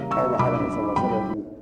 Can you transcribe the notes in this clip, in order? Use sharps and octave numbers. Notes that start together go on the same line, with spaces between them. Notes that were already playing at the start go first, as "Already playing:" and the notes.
Already playing: E2 C#3 G3 A#3 A#5
C#6 E6
D2 D3 F#3 B5 D6
G1 G2 F#3 G5 B5